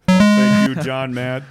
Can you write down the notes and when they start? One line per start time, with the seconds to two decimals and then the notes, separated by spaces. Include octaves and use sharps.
0.08 F#3
0.20 G#3